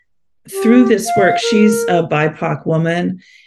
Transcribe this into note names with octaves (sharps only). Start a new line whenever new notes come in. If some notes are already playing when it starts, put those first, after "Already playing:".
G4
F5
A#4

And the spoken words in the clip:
through this work she's a BIPOC woman